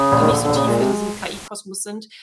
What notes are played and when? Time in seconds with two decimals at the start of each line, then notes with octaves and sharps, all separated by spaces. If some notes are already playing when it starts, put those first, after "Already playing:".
Already playing: C#3
0.12 A#1
0.20 D#3
0.30 A#1 D3
0.43 D3
0.49 A#1
0.55 C#3
0.67 A#2 G#3
0.79 C3